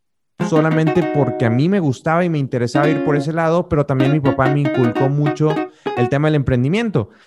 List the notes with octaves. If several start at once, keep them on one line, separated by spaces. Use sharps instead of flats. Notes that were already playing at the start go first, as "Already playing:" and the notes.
F3 G#3
B3 D#4
B3 D#4
D#4 F#4
G#4
D#4 F#4
D#4
C#4 F4
D#4
C#4 F4
C#4 F4
D#4 F#4
D#4
F4
B3 D#4
D#4 F#4
D#4 F#4
G#4
D#4 F#4
G#4
F#4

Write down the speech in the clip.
solamente porque a mí me gustaba y me interesaba ir por ese lado, pero también mi papá me inculcó mucho el tema del emprendimiento.